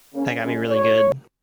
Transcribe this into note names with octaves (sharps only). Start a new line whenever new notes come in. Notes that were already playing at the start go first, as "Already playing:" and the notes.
C#3 A#3 C#4
F#2 C#3 G#3 C#4
F#2 F#3 D#4 C#5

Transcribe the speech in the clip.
That got me really good.